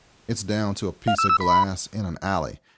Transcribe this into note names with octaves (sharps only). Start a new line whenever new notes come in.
F5
E6
E6
B5